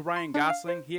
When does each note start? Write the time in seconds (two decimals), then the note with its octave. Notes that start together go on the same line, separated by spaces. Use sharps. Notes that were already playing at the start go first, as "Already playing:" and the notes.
0.16 C6
0.34 D4
0.49 F5
0.68 C5